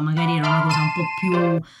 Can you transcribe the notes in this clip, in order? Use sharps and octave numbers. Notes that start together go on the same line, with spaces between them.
F#5 B5 D6
E5 A5 B5 C6 D6 F6
A5 C6 C7 D#7 E7
F4 G4 C5 D5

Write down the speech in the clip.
magari era una cosa un po' più